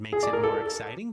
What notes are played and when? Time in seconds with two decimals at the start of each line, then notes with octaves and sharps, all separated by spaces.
0.13 G#4
0.23 D5
0.33 A#4
0.43 A4